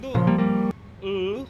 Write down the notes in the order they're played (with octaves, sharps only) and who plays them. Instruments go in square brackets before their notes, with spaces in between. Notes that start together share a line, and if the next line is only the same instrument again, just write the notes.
[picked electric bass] A#2 C#3 [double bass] F3
[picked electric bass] G3 A#3
G3 A#3